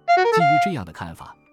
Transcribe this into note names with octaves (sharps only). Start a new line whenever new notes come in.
F5
F#4
A#4
A4
F5